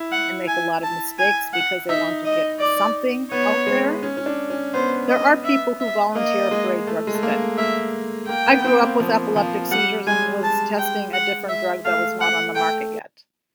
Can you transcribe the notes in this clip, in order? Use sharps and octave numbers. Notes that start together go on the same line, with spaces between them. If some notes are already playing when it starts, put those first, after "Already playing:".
Already playing: E4
F#5
G#5
A5
G#5
F#5
D#4 E5
D#5
D5
B3 C#5
G#3
C#4
C#4
D4
C#4
B3 C5
D#5
E5
E5
A#3 D#5
G#3
A3
G#3
A3
A#3
A#3 E5
A#3 G5
B3
B3
C4
A#3
F3
F3
G3 F#5
G#3 G#5
A5
G5
F#5
E5
A3 F5
F#5
A3 G5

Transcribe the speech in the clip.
and make a lot of mistakes because they want to get something out there? There are people who volunteer for a drug study. I grew up with epileptic seizures and was testing a different drug that was not on the market yet.